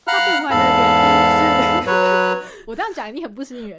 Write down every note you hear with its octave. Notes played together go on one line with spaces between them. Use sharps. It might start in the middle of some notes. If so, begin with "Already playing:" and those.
F5 F#5 A#5 B5 F6 F#6
E2 G#2 A4 F5 A5 B5
F#3 B4 C#5